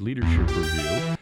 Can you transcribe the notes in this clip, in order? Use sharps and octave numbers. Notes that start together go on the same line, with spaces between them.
E2
A#1
G4
G5
E5
E3